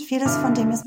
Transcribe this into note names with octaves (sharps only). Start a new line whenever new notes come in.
G2 B2 D3 E4 D6 F6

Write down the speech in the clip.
Vieles von dem ist